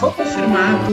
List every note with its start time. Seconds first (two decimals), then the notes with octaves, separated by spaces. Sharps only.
0.18 D4 G4
0.35 G3
0.51 F#4 G4
0.67 A2